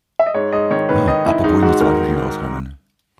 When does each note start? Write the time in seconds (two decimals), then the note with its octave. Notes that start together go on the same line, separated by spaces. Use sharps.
0.19 E5
0.26 D#5
0.34 G#2 C#5
0.52 G#2 D#5
0.71 D#3 C#5
0.89 D#3 B4
1.07 D#3 D#5
1.26 D#3 E4
1.44 G#2 D#4
1.62 G#2 F#4
1.80 D#3 A#4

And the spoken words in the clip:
Ah, apropos, ich muss die Waschmaschine ausräumen.